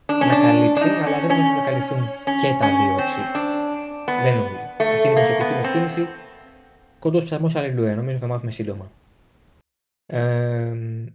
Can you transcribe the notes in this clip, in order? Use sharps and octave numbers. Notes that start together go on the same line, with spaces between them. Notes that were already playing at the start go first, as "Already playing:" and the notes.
D4
C#4
D4
D4
D#4
C#4
C#4
C#4
C#4
C4
D4
B3
A3
A#3
B3
C4